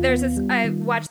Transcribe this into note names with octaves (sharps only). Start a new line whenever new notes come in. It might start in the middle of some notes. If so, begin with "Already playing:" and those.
Already playing: D#2 F4
B3
G3
D#3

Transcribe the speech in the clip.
there's this. I watched